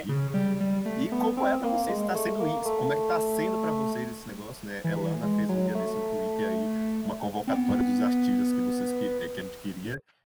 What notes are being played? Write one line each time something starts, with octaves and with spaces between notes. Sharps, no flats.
C#3
G3
G3
A3
B3
C4
A#3
G#3
A3
A#3
A3
E3
G#3
F#3
A3
C4
B3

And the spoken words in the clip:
aqui. E como é para vocês, está sendo isso? Como é que está sendo para vocês esse negócio, né? Elana fez um dia desse no Twitter aí uma convocatória dos artistas que vocês que, que a gente queria.